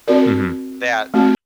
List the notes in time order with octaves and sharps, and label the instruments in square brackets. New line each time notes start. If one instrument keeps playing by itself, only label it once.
[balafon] C4 F#4 A#4 D5
A3 C4 F#4